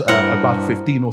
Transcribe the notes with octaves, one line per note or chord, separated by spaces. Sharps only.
G2 E4 A#4 C5 F#5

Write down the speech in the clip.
uh, about 15 or